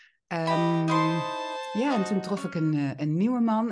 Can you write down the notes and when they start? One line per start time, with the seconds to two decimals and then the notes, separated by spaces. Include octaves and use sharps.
0.47 G4 D#5 B5
0.88 D#4 E4 C5 A5 C6
1.91 D#4 F#4
2.37 C#4